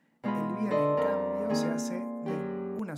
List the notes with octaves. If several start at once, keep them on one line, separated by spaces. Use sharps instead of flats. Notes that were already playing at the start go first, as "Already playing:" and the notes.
B2 G#3 F4 D#5 B5
D4 A4 B4 D5 D#5 C6
F2 A#4 D6
D#3 A#3 C4 G#4
F4
F#2 F#3 G4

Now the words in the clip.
El bien, en cambio, se hace de una